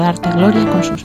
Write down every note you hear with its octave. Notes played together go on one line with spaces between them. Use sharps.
A2 F4
A2 F4
E3 E4
E3 D4
E4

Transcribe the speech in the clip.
darte gloria con sus